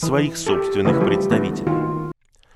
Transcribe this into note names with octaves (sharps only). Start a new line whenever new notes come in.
E3
G4 A4
C#3 E3 A3 E4 A4 B4
F3 G3 G4
D3 E3 A3 B3
D#3 F4 F#4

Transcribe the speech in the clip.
своих собственных представителей.